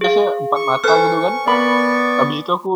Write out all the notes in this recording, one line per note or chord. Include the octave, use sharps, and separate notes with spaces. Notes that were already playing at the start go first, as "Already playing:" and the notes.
G#4 F5
C#6
A4 B4 C5 G#5 C#6 F6
B3 A#4 D5 B5 C#6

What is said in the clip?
biasa empat mata gitu kan. Habis itu aku